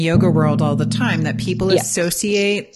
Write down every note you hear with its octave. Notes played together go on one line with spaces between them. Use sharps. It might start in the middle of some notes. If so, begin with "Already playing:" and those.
A#2 D#3 G#3 A#3